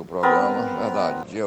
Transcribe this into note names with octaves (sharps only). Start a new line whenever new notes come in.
B3 C4 A#4 B5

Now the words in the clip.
o programa. Verdade, dia